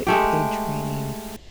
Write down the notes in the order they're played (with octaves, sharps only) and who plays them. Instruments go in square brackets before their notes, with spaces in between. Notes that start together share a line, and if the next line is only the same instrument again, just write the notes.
[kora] G#3 A3 G4